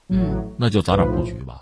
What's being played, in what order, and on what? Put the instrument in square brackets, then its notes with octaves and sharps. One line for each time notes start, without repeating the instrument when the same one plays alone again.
[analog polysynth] A1 A2 F#3
B1 A2 F3 B4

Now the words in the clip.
嗯，那就早点布局吧。